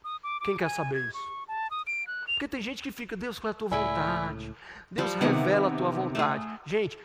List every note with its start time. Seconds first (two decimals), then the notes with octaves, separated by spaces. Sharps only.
0.04 D#6
0.23 D6
0.40 D6
0.61 G#5
0.94 G#6
1.14 C#6
1.48 A5
1.71 D#6
1.87 D7
2.07 F#6
2.27 F7
3.72 C#2 A2 E4 D5 G#5
4.98 F3 G3
5.21 C3 D#3 B3 F#5 G#5
6.15 A3 G#4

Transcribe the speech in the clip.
Quem quer saber isso? Porque tem gente que fica, Deus, qual é a tua vontade? Deus revela a tua vontade. Gente,